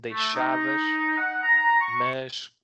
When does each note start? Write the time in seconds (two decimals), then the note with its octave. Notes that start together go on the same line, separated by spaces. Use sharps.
0.11 A3
0.35 D#4
1.17 F#5
1.43 A#5
1.81 C#6